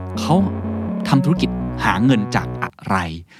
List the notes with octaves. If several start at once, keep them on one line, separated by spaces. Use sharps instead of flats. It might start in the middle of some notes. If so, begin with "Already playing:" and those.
Already playing: F#2
A3
F#2
A3
F#3
F#3
B1
B2
B2
B2
B1